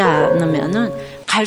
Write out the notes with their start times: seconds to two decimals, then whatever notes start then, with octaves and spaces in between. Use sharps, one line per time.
0.04 B4
0.13 C5
0.20 C#3 C#5
0.49 C#3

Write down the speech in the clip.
않으면은 갈